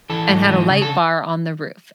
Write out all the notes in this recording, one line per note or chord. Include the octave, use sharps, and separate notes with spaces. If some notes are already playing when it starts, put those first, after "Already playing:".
E3 A4
G#2
E3
C#3
A4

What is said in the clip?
and had a light bar on the roof.